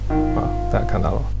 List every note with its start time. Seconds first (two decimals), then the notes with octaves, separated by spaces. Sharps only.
0.10 D#3 F4